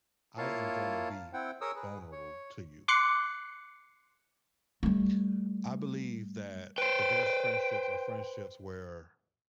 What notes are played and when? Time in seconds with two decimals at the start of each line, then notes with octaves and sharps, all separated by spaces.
0.38 A#3 E4 F4 C#5 F5 A5
1.33 C4 E4 F#5 G5
1.61 G#4 A#4 C#5 D#6 E6
1.76 G#4 B4
2.12 C#5
2.88 C6 D6 F#6 C7 C#7
4.83 G3 A3
6.78 B4 C5 G5